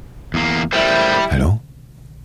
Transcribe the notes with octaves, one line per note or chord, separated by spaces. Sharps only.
E2 A#3
G3 A3 E4 A#4 C5